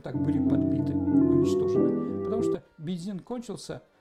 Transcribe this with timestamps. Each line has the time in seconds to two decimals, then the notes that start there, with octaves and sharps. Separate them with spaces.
0.14 F#1 D4
0.36 C4
0.46 F#2 D#3
0.78 F#1 D4
1.00 C#4
1.07 D4
1.11 F#2 D#3 C#4
1.21 F4
1.42 G2 F#4
1.74 E3 G#3 B3 D4 G4
2.07 G2
2.39 E3